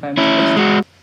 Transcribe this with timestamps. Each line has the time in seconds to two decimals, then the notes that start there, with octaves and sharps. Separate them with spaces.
0.17 C#4 E4
0.56 G#3 F#4